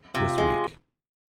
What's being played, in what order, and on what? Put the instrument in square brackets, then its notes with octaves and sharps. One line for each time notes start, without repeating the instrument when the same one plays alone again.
[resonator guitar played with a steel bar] C3 [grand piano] F4
[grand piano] F4
[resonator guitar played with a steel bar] G#3 [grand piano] G#4